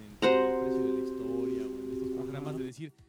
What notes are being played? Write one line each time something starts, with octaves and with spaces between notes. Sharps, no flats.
C4 F#4 G4 C5 F#5 A#5